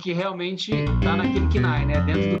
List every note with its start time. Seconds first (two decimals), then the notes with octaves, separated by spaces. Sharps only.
0.72 D3
0.87 A#1
1.02 G2
1.24 C4
1.36 D#2
1.57 B2
1.77 C2
1.94 F2
2.14 G2